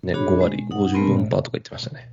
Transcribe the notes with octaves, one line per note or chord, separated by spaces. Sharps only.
D4 F#4 G#4 C#5 B5
G#3
D#4 F#5
G#3 A3 B3 C4 A#4 B5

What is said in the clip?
ね、5割、54%とか言ってましたね。